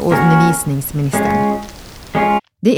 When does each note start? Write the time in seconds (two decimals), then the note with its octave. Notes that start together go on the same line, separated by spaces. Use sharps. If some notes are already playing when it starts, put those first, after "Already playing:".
0.11 A#3 C#4 F#4 A#4 C#5
1.13 G#3 C#4 F4
2.15 G#3 C#4 F4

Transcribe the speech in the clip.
og undervisningsministeren. Det